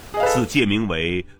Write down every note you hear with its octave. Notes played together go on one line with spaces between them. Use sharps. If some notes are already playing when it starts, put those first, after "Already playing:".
G#4 A4 B4 D#5 F5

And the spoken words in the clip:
赐戒名为